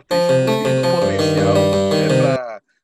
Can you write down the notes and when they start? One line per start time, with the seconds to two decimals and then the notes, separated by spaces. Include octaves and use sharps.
0.11 F3
0.29 C3
0.48 A3
0.65 C3
0.83 F3
1.02 G2
1.19 D#3
1.38 G2
1.56 G3
1.73 G2
1.91 D#3
2.10 C3